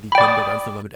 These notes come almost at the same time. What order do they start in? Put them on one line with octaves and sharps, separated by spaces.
B5 G5 D5 D6 D#6